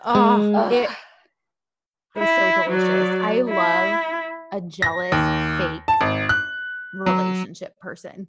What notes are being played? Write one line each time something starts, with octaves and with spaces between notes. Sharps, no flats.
G#3
E4
F#3 D5
E4
A#6
D#2
A5
G#1
F#6
F#3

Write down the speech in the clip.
Oh, it, it was so delicious. I love a jealous fake relationship person.